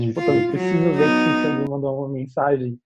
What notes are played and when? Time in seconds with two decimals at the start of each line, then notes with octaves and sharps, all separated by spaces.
0.16 F4
0.53 F#3
0.97 B3 D#4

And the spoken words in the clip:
Sim, tipo, eu preciso ver que se alguém mandou uma mensagem.